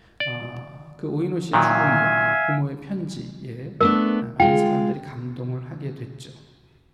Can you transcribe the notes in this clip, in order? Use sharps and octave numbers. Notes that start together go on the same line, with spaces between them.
D5
A#2 D#3 F#3 E5 F5 G#5
A3 B3 D4 A#4
G#3 F4 G5